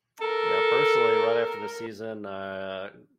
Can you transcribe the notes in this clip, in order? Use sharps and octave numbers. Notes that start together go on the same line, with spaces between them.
A4 A#4